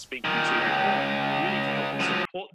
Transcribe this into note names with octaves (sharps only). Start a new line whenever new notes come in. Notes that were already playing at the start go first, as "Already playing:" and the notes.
A#2 D#3
C#2
F3 F#3